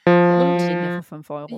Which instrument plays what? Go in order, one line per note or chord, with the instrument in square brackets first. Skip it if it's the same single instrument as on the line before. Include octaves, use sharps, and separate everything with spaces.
[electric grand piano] F3